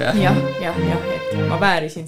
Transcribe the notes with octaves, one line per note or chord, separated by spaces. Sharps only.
F2 C#3 C5
C5
F2 D#3 A#4
C5
G#2 D#3 A#4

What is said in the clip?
ja jah, jah, jah, et ma väärisin